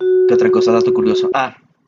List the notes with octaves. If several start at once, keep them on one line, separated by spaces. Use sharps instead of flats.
F#4